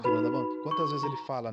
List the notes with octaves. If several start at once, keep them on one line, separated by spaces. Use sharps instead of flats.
D#4 F#4 B4 B5
C#6
A#5